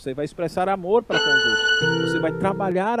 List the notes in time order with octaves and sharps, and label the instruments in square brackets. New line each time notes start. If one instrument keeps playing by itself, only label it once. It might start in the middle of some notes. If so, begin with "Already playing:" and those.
[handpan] A4 [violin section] F#6
[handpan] C3 E3 A#4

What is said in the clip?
Você vai expressar amor para com os outros. Você vai trabalhar